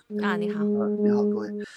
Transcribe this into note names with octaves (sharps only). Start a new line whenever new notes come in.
G#3
G#3
G#3